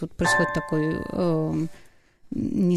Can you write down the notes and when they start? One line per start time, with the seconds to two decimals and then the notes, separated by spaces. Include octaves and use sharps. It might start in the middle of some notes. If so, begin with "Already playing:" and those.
0.24 D5 G5 A5 C6 G6 A6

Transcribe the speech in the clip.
вот происходит такой... Э, не